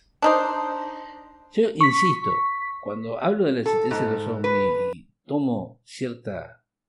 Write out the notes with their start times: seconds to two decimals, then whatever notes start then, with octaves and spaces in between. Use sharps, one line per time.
0.22 D4 D#4 C5
1.81 C#6 B6
3.66 A4
3.91 G#2
4.44 B4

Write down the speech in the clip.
Yo insisto, cuando hablo de la existencia de los ovnis y tomo cierta...